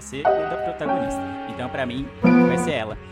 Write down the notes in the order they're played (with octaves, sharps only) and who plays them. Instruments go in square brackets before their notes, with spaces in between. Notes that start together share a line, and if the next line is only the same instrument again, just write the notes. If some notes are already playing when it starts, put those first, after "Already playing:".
[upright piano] G4 D#5 F#5
C#4 G5
[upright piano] F3 D7 [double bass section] B3